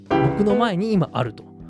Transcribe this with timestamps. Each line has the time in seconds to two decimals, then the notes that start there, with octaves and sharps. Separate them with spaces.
0.11 C#2 C#3 E3 E4 G4
0.50 B3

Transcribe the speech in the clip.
僕の前に今あると。